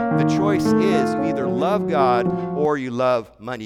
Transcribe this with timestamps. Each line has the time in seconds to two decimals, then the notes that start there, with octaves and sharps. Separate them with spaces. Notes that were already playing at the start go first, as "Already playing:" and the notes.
Already playing: A#3 C#4
0.11 D#3
0.38 D#3
0.65 A3
0.91 F4
1.18 C#4
1.45 F#3
1.72 F#3
1.98 F#4
2.26 F3